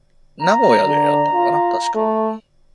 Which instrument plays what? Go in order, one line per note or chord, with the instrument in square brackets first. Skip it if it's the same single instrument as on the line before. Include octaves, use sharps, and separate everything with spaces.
[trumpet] A#5
[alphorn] D3
F4
A3